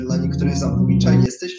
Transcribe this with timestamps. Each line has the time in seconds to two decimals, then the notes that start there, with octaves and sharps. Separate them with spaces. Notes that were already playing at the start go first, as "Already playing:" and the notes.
Already playing: E2
0.09 C#3 F3
0.25 E2
0.41 C#3 F3
0.56 C#2
0.72 B2 F#3
0.87 C#2
1.03 B2 F#3